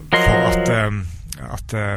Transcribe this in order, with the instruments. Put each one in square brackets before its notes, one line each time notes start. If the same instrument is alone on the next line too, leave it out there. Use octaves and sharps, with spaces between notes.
[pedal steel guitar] F3 F#3 A#4 D#5 C6